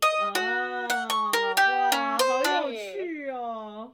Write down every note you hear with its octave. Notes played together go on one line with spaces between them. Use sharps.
D#5
F#4
F#5
C#6
A#4
G4
C#4
C5
D4